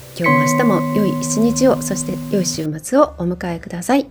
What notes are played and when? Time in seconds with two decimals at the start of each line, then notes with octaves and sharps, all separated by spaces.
0.24 D#3 B3 C#5 C6 B6 C#7